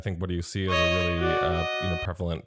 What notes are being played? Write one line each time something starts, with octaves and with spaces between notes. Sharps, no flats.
C#5 D#5
F#4 D5
D#5